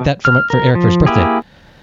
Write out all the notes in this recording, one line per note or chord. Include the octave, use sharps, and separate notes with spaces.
F6
A#4
F3
A#3 E4 G4 G#4